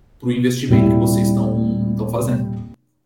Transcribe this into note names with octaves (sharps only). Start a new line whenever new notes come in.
D#1 C3 G3 E4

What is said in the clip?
para o investimento que vocês estão fazendo.